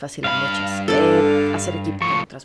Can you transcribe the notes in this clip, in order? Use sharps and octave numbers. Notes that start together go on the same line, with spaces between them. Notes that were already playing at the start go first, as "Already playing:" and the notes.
G2 F5 B5
D3 A4 D5
A2 F3 C#6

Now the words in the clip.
fácil a muchas. Eh, hacer equipo con otras